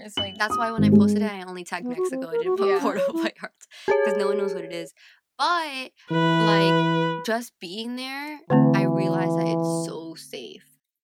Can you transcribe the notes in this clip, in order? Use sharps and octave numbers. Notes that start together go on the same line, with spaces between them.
F#7
D#6
G#1
G#3
B3
F#4
C4
A#4
F#4
G4
C#4
C#5
E4
G4 G#4 C#5
E3 B4
D3 E3 A3 C4